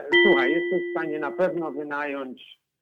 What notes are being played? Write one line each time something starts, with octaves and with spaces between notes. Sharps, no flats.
F4 B6 G7